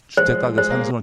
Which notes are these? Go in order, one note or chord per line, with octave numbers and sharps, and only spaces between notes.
F3 G#3 C5
G#3 C5
A#3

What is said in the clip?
주택 가격 상승을